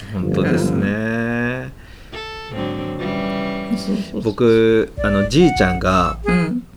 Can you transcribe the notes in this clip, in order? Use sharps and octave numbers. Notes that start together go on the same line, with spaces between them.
G1 F3
A4
D3 F#3 C4
E3 G3 C#4
A#1 D5
E1
F#5
A1
E6
G#4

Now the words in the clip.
本当ですね、僕あのじいちゃんがうん。